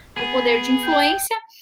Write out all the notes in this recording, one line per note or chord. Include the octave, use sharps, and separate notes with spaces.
B3 G#4 G#5
G5 G6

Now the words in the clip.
o poder de influência,